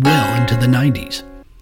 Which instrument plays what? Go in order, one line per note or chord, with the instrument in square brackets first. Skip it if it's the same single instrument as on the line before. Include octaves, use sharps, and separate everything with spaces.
[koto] C#4 F#4 C5